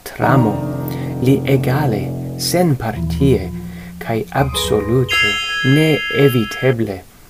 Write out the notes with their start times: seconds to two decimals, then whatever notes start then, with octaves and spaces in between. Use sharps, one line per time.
0.21 F1 D#3 D4 A#5
2.95 D#2 A#2 E3 F3
3.20 F3
4.38 D2 C6 D#6 D7
4.53 F#2 G#4 B4 A#6
5.09 E6 G#6 C7 D#7 F7 G7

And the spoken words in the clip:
tramo li egale, sen partie, cae absolute ne eviteble